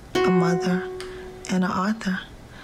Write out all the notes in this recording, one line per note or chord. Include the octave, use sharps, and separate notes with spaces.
F#4 C6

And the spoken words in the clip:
a mother, and an author.